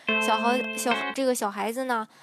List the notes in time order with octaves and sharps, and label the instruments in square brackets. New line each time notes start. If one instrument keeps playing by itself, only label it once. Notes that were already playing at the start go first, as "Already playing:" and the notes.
[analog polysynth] A3 [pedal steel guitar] C5
[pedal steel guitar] C#4 F#4 C5